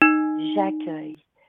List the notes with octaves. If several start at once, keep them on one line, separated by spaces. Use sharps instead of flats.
D#4